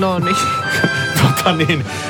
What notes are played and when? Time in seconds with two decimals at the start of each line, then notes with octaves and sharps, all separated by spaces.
0.23 E6
0.64 G6
1.23 D#6